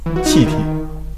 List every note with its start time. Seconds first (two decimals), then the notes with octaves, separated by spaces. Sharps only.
0.06 E3
0.16 F#4
0.26 D#4
0.36 E4
0.46 D#3